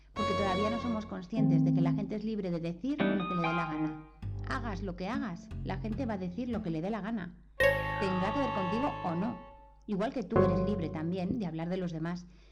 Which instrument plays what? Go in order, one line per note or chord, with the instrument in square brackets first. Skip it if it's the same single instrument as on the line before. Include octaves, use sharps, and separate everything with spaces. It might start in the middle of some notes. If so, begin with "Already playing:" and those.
[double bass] F#1 [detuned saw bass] F2 [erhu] C#5
[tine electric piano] D#3 F3 A3 C4
[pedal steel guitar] E3 G3 B3 D4 D#4
D#6
G5 G#5 C6 D#6 F6
D#3
[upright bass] G1
A3
F1
F2
A3
[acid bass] G#1 [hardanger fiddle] C#4 A4 [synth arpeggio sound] C5 C#5 [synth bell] A#6
[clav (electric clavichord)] G1 F#3 C5 C#5